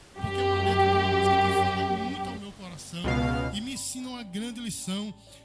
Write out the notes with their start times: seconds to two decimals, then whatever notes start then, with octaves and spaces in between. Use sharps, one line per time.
0.18 F#2 G4
3.04 C#2 B2 F5